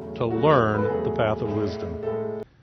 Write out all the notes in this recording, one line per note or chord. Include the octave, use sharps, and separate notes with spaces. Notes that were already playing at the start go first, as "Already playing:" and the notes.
Already playing: E2 C#3 F#3 A3
E2 C#3 F#3 A3 F#4
B4
A4
E2 C#3 F#3 A3 G#4
A2 G#3
A2 G#3 A4